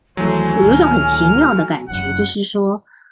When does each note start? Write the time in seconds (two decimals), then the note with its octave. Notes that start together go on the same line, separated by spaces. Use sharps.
0.17 D#2 E3 F#3 A3 C5 G#5
0.61 D2 A#2 D#3 F6
1.88 F1 F#2 F#5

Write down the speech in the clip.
我有一种很奇妙的感觉，就是说